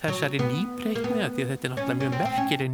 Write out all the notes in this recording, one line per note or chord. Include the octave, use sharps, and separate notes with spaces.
F#3
B3
A#3
B3
C#4
C#4
C4
C4
C#4